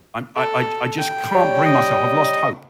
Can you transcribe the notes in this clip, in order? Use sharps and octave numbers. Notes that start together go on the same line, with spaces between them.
A4
G5
G3 C#5
D#5